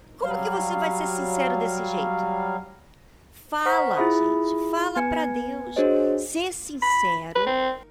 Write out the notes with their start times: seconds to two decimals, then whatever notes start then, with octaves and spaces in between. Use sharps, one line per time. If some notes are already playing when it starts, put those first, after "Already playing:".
0.24 F#3 G3 F5
3.66 C5 F#5 A#5 C#6 F6 B6
3.97 E4 F4 G#4 E5 B5 D#6
4.96 B3 B4 G#5 G#6 C#7
5.76 D4 F#4 G#4 C5 C#5 D#5
6.82 B5
7.35 B4
7.46 C4